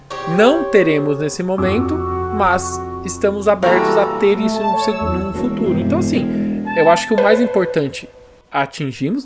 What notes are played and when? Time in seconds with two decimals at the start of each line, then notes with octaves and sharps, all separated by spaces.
0.10 G4 C5 C#5
1.58 F2 F#4 D6 E6
3.62 E3 G3 A#3 F#4 A4 A#5
4.37 A3
4.56 A5
4.73 C#5
4.89 E6
5.01 E2
5.33 E1 A#3 F#4 A#4
5.64 G2 C3 F5
6.12 G#3 A#4 G5
6.66 A5
7.18 B4